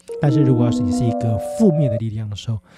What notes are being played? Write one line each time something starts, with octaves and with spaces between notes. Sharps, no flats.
A#4
D#4
B3
B3
B4
F5
D5
F#5
D5
D5
D#5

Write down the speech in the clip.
但是如果要是你是一个负面的力量的时候，